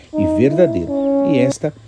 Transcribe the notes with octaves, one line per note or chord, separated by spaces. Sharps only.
D#4
E4
C#4